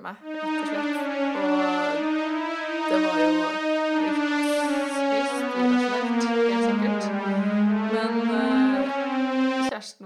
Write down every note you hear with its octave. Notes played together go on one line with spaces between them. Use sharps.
D#4
D4
C#4
D4
D#4
E4
D#4
D4
C#4
C#4
B3
A#3
G#3
G3
G#3
A3
A#3
C4
C#4
C4
C4